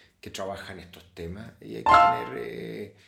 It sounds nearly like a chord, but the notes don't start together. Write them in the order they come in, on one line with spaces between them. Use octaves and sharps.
A5 C6 F5 E6